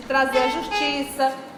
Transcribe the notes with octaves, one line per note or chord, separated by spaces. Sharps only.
A4
G#4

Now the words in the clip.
trazer a justiça,